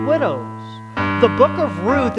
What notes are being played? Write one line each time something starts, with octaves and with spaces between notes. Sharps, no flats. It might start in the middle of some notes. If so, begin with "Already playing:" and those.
Already playing: A2
G2
F2